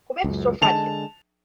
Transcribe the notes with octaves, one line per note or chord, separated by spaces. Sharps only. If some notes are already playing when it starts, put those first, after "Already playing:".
C#2 F#2
D3 G#3 A5 F7